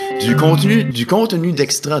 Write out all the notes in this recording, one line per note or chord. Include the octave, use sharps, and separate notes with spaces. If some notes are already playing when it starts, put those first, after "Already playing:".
Already playing: G4
C4
D3 C4
A3
C4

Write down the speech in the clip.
Du contenu, du contenu d'extra.